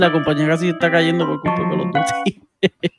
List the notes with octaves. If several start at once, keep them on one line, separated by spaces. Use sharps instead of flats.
D#4 E4 D5
C4 G4
B4 B5 C6
F3 F#3 D#5 A5 C#6
C#4 B4 F5 F#5 C#6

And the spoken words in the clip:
La compañía casi está cayendo por culpa de Call of Duty.